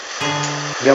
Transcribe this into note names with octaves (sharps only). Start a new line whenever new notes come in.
D3 G#4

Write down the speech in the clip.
я